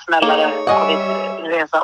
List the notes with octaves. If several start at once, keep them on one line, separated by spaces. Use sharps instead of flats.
A3 A#3 D#4 G#4 C#5
G3 D#5 E5 F#5 G#5 C#6